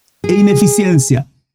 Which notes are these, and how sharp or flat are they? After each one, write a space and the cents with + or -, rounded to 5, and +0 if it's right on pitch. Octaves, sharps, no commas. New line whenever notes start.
G#4 -20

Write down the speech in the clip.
e ineficiencia.